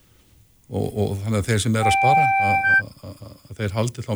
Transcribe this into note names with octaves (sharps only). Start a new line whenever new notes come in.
G5
G6